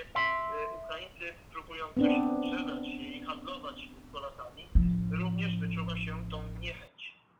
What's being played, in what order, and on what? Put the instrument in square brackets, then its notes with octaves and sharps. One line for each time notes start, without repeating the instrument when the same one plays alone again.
[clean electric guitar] E5 C6
[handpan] B3 C4 D4
[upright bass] A1 F3